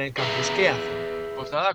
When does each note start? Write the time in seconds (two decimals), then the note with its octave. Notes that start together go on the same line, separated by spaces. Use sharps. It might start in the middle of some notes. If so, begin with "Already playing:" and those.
0.18 G#4 B4 D5 E5 A#5